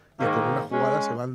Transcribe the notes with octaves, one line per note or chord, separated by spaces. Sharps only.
G#2 D#3 A#3
G#3 C#4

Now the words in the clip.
y con una jugada se van